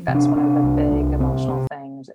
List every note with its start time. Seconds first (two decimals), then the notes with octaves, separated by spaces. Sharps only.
0.08 C3
0.14 D4
0.35 C3 D4
0.64 C2
0.92 C2
1.20 C3 C4
1.49 C3